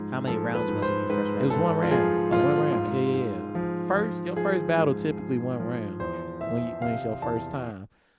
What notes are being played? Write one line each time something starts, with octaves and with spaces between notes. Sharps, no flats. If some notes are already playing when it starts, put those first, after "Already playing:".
Already playing: G#2 F3 G#4
F3 A4
B4
G#2
C5
G#2 B4
G#2 A4
F4
F3 G#4
F3 F4
G#2
G#2
F3
F3
F3 G#4
G#2
F3
F3
E2 C5
E3 E5
C3 F5
E2 A5